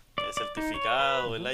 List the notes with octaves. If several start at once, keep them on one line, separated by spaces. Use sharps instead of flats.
D5
D5
D#4
C#5
B4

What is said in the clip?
eh, certificado, ¿verdad?